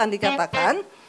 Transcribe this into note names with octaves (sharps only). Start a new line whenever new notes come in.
C#4
C4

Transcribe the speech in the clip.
dikatakan,